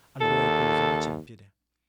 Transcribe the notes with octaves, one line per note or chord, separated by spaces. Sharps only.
D#2 A4